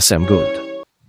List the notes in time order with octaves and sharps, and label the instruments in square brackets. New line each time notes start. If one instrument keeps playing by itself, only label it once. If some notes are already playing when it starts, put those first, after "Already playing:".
[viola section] E3 G3 C#4 C#5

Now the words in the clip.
SM-guld.